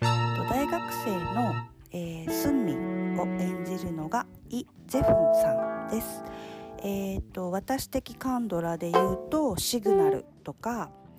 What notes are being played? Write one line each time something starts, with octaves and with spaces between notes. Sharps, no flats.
A#2 A5 A#5 E6
F#3 E4 A4
E3 A3
C#4 G4
A3 F#4 C5
G4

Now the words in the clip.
と大学生の、えー、スンミンを演じるのがイ・ゼフンさんです。え、ー、と私的カンドラで言うとシグナルとか、